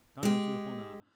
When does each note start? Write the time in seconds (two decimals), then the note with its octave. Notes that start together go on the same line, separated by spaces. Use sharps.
0.23 G#3 G4